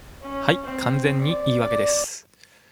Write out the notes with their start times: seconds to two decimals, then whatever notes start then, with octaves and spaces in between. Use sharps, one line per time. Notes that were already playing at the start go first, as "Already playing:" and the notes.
0.22 C#4
0.63 C4
1.21 D5
1.61 D5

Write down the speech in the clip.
はい完全に言い訳です。